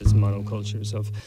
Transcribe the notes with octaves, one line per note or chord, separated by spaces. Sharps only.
G#2